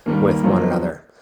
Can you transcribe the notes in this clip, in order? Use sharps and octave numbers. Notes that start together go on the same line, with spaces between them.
D#2 D#3 G3 A#3
A#3
G1 F2 D3 F#3 A#3
B3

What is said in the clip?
with one another,